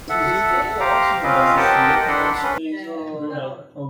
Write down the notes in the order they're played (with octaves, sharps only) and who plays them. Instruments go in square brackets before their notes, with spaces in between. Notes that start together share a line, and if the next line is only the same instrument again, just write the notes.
[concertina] A4 E5 F#5
G4 C5 F5 A#5 D6
C4 C#4 F4 B4 D#5 F5
G4 A#4 D#5 F#5 G5 A5
D4 A4 F#5 B5 C6
C#4 B4